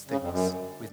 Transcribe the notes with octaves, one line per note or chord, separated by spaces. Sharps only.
C#3
F2
F#2